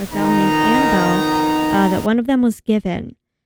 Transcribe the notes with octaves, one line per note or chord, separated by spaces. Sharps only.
F2 D#3 B3 D#4 A#5